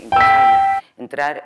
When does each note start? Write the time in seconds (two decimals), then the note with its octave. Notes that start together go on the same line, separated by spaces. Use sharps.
0.12 G5
0.16 E6
0.21 B6